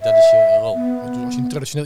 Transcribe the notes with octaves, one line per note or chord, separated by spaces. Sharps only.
E5
B3